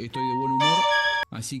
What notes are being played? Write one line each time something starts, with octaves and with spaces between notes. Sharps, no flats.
A#5
D5
G#6